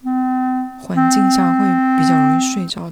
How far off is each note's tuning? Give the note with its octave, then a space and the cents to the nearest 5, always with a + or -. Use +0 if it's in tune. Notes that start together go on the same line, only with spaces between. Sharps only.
C4 -40
C4 -10